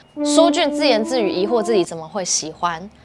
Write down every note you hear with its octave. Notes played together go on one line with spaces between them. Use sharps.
D4
D4
E4
F4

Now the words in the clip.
苏俊自言自语疑惑自己怎么会喜欢。